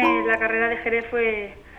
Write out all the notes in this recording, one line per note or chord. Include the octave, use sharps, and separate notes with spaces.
E4 C#5 B5 C6